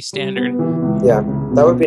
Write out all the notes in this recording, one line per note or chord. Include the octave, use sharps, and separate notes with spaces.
G3
B3
E3
C#2
C#2
C#3
B2